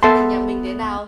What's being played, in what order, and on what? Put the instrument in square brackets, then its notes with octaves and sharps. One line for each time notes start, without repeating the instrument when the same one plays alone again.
[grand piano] B3 [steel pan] A4 E5 A5 C6